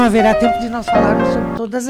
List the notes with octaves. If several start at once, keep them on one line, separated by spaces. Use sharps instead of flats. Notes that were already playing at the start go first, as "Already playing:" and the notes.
Already playing: C3
F#5
D#5
F5
F5
C2 A#2 F3 A#3 C#4 D#5
C5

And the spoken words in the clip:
haverá tempo de nós falarmos sobre todas